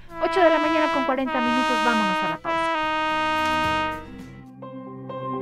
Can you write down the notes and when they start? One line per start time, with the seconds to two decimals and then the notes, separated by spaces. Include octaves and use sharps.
0.10 E4
1.28 D#4
2.46 E4
2.75 D#4